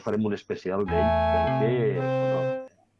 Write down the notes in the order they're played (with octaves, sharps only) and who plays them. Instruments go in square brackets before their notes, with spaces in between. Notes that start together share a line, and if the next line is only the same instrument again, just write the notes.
[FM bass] E2 [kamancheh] A3 G#5
[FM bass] C3
[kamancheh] C4 C5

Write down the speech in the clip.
farem un especial d'ell perquè bueno,